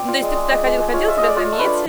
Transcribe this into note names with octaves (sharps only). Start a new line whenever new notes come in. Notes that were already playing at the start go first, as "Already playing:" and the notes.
Already playing: C4 D5
F4
G#3
G#3
G#3
G#3
G#3
F4 C#5
F4 E5
G#3 D#5
D5
F4 C#5
A3
B4
D4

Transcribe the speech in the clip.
Ну, То есть ты туда ходил-ходил, тебя заметили?